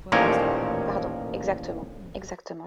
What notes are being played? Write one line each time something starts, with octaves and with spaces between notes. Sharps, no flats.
A1 D#2 A#2 F3 A#4 C#5